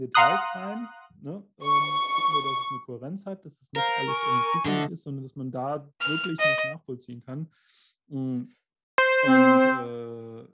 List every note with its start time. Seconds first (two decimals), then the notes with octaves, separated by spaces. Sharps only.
0.15 F5 F#5 A#5 C6 D#6 F#6
1.65 C#6
3.76 A#4 C5 F5
4.07 G#5 C#6
4.65 D3 F3 A3 D4 D#5
6.00 F6
6.39 D#5
8.98 C5
9.28 C4